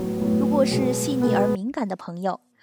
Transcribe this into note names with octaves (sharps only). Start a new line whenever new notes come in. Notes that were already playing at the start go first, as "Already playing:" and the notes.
Already playing: A2 F#3 B3
A2 F#3 B3
B2 G#3 B3
B2 G#3 B3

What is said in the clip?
如果是细腻而敏感的朋友，